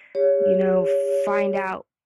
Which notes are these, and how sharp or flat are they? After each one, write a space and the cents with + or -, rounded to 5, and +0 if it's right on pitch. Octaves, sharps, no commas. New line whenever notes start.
G4 +45 C#5 +15